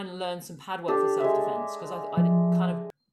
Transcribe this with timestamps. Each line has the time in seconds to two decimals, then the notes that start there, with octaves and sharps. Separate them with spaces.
0.88 D4 G4 A4
1.20 G#3 E5
2.17 F3